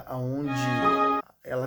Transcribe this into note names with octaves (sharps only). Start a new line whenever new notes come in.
C#4 D#5 G#5
G#4 D#6